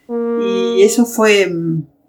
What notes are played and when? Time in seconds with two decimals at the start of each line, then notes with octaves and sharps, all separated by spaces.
0.10 A#3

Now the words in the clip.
Y eso fue mm,